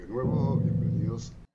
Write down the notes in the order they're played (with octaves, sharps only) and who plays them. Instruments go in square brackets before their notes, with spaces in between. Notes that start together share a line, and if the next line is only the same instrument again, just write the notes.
[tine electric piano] D#2 A2 C3 E3 F3